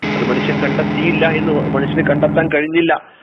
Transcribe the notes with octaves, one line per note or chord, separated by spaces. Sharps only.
E2 D3 G#3